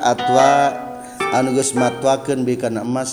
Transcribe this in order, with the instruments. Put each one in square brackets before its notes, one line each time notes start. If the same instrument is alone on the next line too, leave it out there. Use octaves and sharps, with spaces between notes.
[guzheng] B3 A#5
[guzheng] B4 [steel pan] D#5 E5
[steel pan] G4 D6 [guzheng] A4
[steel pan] A#4 G5